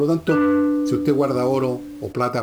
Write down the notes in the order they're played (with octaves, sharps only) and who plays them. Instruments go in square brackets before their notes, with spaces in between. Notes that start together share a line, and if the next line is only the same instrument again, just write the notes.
[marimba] D4 B4 F#6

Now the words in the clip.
lo tanto, si usted guarda oro o plata